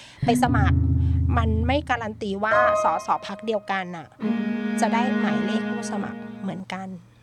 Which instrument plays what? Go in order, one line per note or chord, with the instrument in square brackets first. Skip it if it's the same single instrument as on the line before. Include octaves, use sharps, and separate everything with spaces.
[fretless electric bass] C#3 B3
E2 A2 C3 C#4
[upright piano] D#5 C6 D#6
[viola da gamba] G#3 A#3